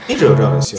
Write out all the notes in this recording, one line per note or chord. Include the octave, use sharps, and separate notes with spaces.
C#3 A3 E4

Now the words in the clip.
一直有这样的新闻。